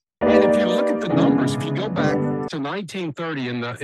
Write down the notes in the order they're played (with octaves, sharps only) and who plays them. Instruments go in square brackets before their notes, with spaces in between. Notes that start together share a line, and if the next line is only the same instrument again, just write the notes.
[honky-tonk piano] A#3 D#4 G4 B4 D5
C#3 E3 G#3 B3 D4
D3 G3 B3 D4